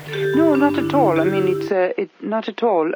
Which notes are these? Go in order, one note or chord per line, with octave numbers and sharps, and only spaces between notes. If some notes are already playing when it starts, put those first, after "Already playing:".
Already playing: D3
A4
G4
G2
D4
D3 E4
E4
D3 G4
E4